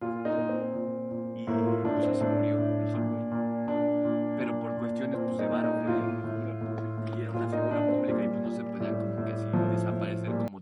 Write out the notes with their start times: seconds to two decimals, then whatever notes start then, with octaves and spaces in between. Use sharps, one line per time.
0.01 A#2 F4
0.25 D#4
0.37 A#2
0.49 C4
0.75 A#2
1.11 A#2
1.47 A2 A#3
1.66 F4
1.84 A2 D4
2.03 C4
2.21 A2 D4
2.58 A2
2.94 A#2
3.31 A#2
3.67 A#2 D4
4.05 A#2
4.40 A#2
4.77 A#2
5.14 A#2 C4
5.39 D#4
5.51 A#2
5.64 D#4
5.87 A2 F4
6.24 A2
6.61 A2
6.98 A2
7.34 A#2 F4
7.53 D#4
7.71 A#2 D4
7.88 C4
8.08 A#2 G3
8.44 A#2
8.80 A2 G3
9.18 A2
9.53 A2 F3
9.91 A2
10.27 A#2 G3